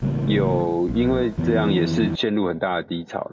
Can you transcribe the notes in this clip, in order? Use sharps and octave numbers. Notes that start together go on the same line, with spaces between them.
A1 C#3 G3 A#3
A#1
F2 D#3 E3 B3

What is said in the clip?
有因为这样也是陷入很大的低潮。